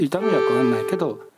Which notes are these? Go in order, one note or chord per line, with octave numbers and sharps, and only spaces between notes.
G4 A4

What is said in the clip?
痛みは変わらないけど